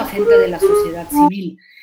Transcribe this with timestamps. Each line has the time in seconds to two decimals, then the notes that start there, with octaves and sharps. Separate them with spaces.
0.16 G#4
0.25 A#4
0.61 G4
0.68 G#4
1.11 D4